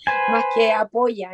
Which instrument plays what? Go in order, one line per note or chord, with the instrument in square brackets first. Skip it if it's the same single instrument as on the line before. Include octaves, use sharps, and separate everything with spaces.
[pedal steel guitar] B4 C5 G#5